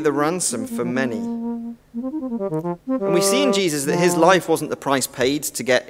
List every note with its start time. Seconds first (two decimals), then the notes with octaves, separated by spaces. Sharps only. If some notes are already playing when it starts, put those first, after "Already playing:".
Already playing: D#4
0.50 A#3
0.56 C4
0.69 A#3
0.81 F3
0.93 A#3
1.94 A#3
2.01 C4
2.11 D#4
2.20 C4
2.29 A#3
2.38 G3
2.50 D#3
2.62 F3
2.87 C4
2.99 G3
3.84 F3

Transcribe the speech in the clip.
the ransom for many. And we see in Jesus that his life wasn't the price paid to get